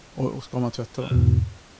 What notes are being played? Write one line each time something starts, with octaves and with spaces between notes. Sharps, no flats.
E2 G#2 B2